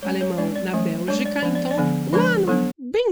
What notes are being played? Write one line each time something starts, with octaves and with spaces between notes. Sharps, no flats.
G#3 C#4 C#5
C#5
G#3 D4 D5
D5
F#3 A3 C#4
G#3 D4 C#5
D5
D5
F3 B3 D4
D5
D5
D3 F3 B3 D4
F3 G#3 D4 B4
F#3 B3 D4 A4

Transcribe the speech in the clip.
alemão na Bélgica, então lá no bem